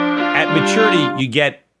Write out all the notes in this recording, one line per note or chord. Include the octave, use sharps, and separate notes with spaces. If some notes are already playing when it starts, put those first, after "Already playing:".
Already playing: F3 D4
F4
G3 D4
F4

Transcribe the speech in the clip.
at maturity, you get